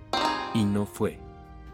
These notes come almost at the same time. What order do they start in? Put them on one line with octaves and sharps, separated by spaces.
C4 G3 D#4 G#4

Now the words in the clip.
Y no fue.